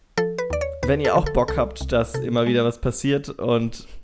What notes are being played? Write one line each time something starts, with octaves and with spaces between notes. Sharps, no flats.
F3 A4
B4
D#2 D5
C#5
D#2 B4
A4
D3
A4
C2 A4
C2
C3 A4
G#3